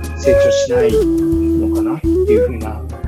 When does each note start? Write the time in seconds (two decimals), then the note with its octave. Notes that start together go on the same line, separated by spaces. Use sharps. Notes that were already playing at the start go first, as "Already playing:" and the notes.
0.25 C#5
0.69 B4
0.80 A4
0.92 A4
1.03 E4
2.03 E4
2.15 F#4
2.27 G#4
2.37 B4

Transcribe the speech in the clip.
成長しないのかなっていうふうな